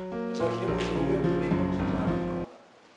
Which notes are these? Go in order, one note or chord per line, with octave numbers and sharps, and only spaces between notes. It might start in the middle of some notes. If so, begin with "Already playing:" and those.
Already playing: F#3
A#3
A#2
A#1
C#3
F3
F#2
G#1
F3